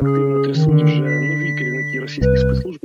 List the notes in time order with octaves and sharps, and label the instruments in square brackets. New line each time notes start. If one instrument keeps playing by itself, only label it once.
[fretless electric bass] C#3 [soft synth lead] G#4
[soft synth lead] D#3
[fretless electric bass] D3
[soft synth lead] B6
[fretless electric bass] C2 [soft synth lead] B4